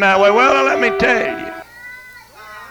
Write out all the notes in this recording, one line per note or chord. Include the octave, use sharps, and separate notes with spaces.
G4 F#5
G4 E5
F#5
E5
E5
E4 F#5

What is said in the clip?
that way. Well, let me tell you.